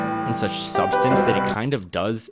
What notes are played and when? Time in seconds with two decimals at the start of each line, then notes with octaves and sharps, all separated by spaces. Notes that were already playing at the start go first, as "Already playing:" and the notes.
Already playing: A2 E3 G3 G4
0.75 G4
0.93 B4
1.04 C5
1.10 C2 B2 G3 B4
1.27 B4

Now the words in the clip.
and such substance that it kind of does.